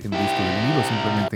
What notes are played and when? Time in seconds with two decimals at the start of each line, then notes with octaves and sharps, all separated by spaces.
0.12 E4 G4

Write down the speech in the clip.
en disco de vinilo, simplemente